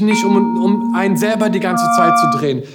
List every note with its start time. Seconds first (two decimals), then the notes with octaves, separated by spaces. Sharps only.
0.11 A#3
1.71 F5 D6